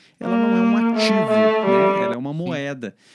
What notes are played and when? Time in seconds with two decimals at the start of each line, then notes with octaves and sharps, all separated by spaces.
0.24 A#3
0.95 A3
1.30 A3
1.65 G3